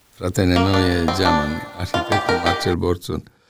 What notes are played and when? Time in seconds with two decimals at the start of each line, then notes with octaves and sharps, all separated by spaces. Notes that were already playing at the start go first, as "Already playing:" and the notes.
0.56 A#3
0.74 D4
1.08 C4
1.25 D4
1.94 F4
2.12 G4
2.29 A#4
2.46 G4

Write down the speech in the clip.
Fratele meu e geamăn, arhitectul Marcel Borțun.